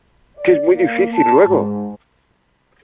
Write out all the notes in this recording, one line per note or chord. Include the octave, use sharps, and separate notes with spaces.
D5
A#3
A5
G#2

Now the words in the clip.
que es muy difícil luego.